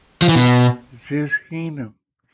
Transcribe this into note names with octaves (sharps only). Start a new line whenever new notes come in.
F3
E3
B2